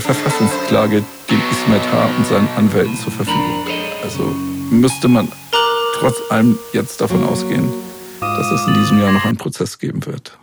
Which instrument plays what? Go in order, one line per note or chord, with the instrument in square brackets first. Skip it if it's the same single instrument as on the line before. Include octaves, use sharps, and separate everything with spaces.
[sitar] G#2 D3 D4
B3 A4
F#2 C5
[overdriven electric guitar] B2 F#3
[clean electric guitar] B1 A2
F2 D4 A#4 B5
G#4 A4 C5 C#5 D#5
F#2 C#3
G#5
[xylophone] A#4 A#5 D6 F#6 F#7
[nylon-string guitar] F#3 A#3
[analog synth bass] G#2 [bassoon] F4 [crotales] D6 [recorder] D#6
[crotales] A6 F#7
[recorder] C6 [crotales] D6 G#6 A#6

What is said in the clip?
Verfassungsklage dem Ismet H. und seinen Anwälten zur Verfügung. Also müsste man trotz allem jetzt davon ausgehen, dass es in diesem Jahr noch einen Prozess geben wird.